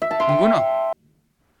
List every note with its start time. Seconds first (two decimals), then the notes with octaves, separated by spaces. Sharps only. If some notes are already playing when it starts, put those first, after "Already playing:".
0.02 E5
0.11 A5
0.20 C6
0.29 G5